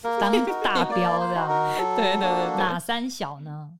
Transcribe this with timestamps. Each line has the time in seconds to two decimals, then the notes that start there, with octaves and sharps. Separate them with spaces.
0.04 A#3 A#4
0.47 D#4 F#4
0.91 A#3 D5
1.20 C5
1.34 D#4 F#4
1.49 A#4
1.77 F#3 A4
2.21 A#3 D4 F#4